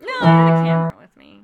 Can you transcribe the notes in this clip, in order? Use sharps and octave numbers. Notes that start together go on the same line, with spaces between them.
E3